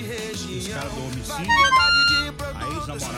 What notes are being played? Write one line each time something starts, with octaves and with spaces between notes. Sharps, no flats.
A#5
C#6
G6
C6
F6